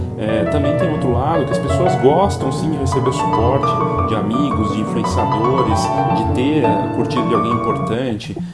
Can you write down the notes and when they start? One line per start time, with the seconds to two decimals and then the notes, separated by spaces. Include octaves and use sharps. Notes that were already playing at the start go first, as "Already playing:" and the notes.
Already playing: E1 B2 F#3
0.11 E1
0.28 E2 D5
0.46 E1 E5
0.63 B2 D5
0.80 E1 C#5
0.98 C#3
1.17 E1
1.34 D2 C#5
1.51 E1 C#5
1.69 C#3 E5
1.86 F#3 F#5
2.04 C#3
2.22 E1
2.40 D2
2.57 F#3
2.74 C#3
2.92 E1 B5
3.06 C#6
3.11 D3
3.19 A5
3.28 E1 B5
3.46 D2
3.63 E1 D6
3.81 D3 C#6
3.98 B3 D6
4.16 F#3
4.33 G2 D6
4.51 D3 C#6
4.69 B3
4.87 F#3
5.04 F#3 B5
5.18 C#3 A5
5.32 B5
5.40 E1 C#6
5.58 D2 B5
5.71 F#3 G5
5.84 A5
5.93 C#3 G5
6.10 A1 A5
6.29 D3
6.46 A1
6.64 G2 A5
6.81 A1
6.99 D3
7.16 E2 C#6
7.34 G3 D6
7.51 E2 C#6
7.70 C#3 C#6